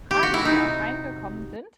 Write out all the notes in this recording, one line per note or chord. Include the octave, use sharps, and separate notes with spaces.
G4
F#4
E4
C3 D#4